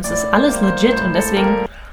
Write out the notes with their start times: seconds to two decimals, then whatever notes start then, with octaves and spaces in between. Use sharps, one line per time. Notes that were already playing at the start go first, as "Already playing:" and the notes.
0.04 A2 D5
0.34 C5
0.48 G3 A#3
0.63 C5
0.92 A2 C5
1.15 A4
1.36 G3 A#3 A#4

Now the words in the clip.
es ist alles legit und deswegen